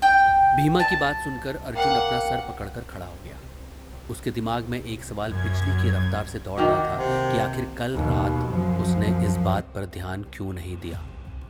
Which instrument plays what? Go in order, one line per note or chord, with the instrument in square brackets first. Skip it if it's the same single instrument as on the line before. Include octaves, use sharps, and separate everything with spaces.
[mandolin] G5
A5
[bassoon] A#3 [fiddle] F#5 [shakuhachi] G5
[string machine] F#2 G#6
[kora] D#3 A#3 F#4
[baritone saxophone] C3
[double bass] D#2 B2
F#2 F3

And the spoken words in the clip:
भीमा की बात सुनकर अर्जुन अपना सर पकड़कर खड़ा हो गया। उसके दिमाग में एक सवाल बिजली की रफ्तार से दौड़ रहा था कि आखिर कल रात उसने इस बात पर ध्यान क्यों नहीं दिया?